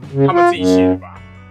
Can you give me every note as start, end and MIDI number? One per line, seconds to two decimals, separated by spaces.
0.12 0.25 49
0.32 0.49 65
0.53 0.92 42